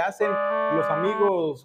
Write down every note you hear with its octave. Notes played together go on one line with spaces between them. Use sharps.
G#3 D5
A3
G#3
A3